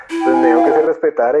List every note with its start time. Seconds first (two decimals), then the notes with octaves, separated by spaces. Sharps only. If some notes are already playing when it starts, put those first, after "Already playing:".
0.10 E4
0.21 G5
0.33 G#5
0.44 G5
0.56 F5
0.67 A#4